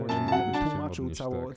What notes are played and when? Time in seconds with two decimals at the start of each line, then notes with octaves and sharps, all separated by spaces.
0.09 F#2 A5
0.28 A5
0.31 F#3 F#5
0.53 D4 A5